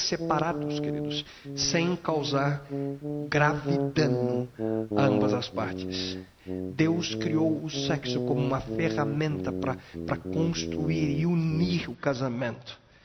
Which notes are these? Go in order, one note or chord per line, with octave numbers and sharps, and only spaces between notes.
E3
D3
C#3
D3
C#3
D3
D3
C#3
B2
A2
G#2
F#2
F#2
G#2
A2
C#3
B2
A2
F#2
E2
F#2
E2
F#2